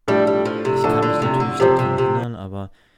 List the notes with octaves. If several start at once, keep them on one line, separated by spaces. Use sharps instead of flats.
A2 F3 G3 A3 D4 A4
G3
F3
C3
A2 D3 F3 A3 D4 A4
D3
C3
D3
C3 F3 C4 G4 C5
C3
C3